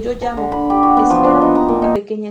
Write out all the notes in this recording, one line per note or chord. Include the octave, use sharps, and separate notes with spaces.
A#5
D3
B5
G4
F#4
B3
F3
D4
D#4
A#5
A#2
D#4